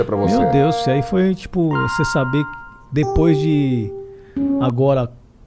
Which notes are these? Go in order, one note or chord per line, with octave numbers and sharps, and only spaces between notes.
A#3
A#5 C6 F6
G4
C#4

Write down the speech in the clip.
é para você? Meu Deus, isso aí foi, tipo, você saber depois de Agora,